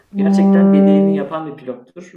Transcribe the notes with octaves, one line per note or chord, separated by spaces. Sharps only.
G3